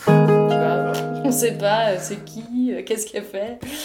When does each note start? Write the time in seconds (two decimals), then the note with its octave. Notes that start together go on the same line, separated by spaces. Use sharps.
0.07 D#3 G#3 B3 G#4
0.28 G#4
0.51 F5